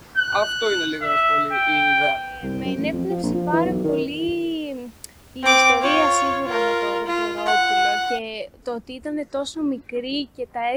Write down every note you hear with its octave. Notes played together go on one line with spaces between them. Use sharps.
F#6
E5
G5
C2
F#2
A1
F2
F3
A#1
F3
E3
B1
D#3
C4 D6
F4 C#5
F4 A#4
F4
F#5